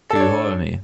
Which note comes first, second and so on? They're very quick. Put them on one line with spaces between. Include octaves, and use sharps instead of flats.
A4 D4 C#5